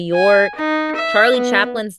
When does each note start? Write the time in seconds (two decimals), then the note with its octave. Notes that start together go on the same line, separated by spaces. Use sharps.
0.14 G#5
0.55 D#4
0.96 E5
1.36 B3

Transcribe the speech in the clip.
York, Charlie Chaplin's